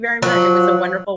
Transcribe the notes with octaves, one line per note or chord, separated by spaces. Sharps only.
F3 F#3